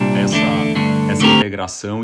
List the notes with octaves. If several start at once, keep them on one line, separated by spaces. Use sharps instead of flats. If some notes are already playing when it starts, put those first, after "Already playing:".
Already playing: C2 A#2 G3 D4
E2 D3 A3 D4
G2 D3 A3 D4
D3 A3 C4 G4 A#4